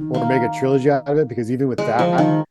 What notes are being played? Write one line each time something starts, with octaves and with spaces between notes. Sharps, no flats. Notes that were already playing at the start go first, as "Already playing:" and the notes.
Already playing: D#3
A#3
G#3
F3
D#3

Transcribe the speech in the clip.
or make a trilogy out of it because even with that